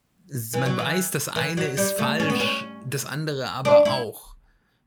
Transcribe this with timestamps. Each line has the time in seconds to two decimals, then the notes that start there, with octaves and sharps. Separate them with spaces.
0.53 E3
0.66 F#3
0.79 E3
1.36 E3
1.57 F#3
1.77 G3
1.99 A3
2.20 C#4
2.30 B3
2.40 C#4
3.65 D4
3.85 E4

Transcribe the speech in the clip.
man weiß, das eine ist falsch, das andere aber auch.